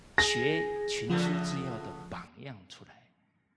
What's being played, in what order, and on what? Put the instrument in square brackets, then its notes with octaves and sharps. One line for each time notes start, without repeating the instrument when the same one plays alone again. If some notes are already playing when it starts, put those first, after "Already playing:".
[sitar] G#4 [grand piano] A#6
[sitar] C#3 A3 B3 [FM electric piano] F3